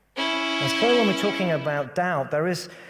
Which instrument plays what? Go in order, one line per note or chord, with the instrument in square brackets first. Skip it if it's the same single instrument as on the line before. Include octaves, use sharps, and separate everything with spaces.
[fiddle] C#4 E4